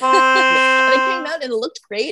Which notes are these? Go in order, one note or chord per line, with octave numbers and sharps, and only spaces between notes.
C4